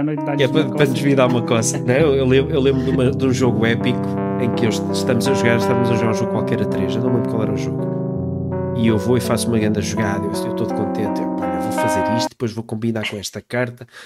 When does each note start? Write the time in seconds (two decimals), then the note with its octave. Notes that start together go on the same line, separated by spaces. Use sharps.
0.17 D#4
0.54 G3
0.90 E3
1.27 E3
1.62 C3
2.00 E2
2.36 D#3
2.71 C3
3.08 G2
3.44 G2
3.80 G2
4.17 G2
4.53 E3
4.89 G3
5.26 G3
5.62 G3
5.98 F#3
6.34 C3
6.71 C3
7.07 C3
7.43 D#3
7.79 F#3
8.16 F#2
8.52 F#3
8.88 B4
9.25 A3
9.61 E3
9.97 E4
10.34 F#3
10.70 C4
11.06 D#4
11.42 C4
11.78 D#4